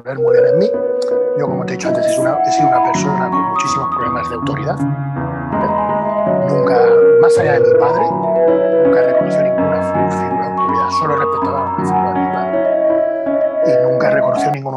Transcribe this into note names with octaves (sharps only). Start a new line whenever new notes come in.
A#4
B4
B3 C#5
B3
B3
F#3
E4 D#5
E4
F#5
E4 F#5
B5
A#5
F#3
A#5
C#4 C#6
D#6
E2
C#6
D#6
E2 C#6
C#3
C#3
E2
G#3 A#5
B5
A#5
G#5
G#3
E5
D#5
E5
F#3 C#5
C#5
B4
C#4
A#4
C#4 A#4
A#2 C#5
B4
A#4
B4
E4
B5
A#5
G#5
F#3
E5
B4
E4 C#5
B4
C#4
D#5
E5
D#5
F#3
F#2
F#3 G#5
F#2 G#5
C#6
F#2 B5
C#6
A#3
D#6
A#5
F#2 B5
B5
A#5
F#3
F#5
G#5
C#4 F#5
E5
E4 C#5
D#5
E4 C#5
C#4 D#5
C#5
D#5
E4 B4
D#5
G#3
E5
C#4 F#5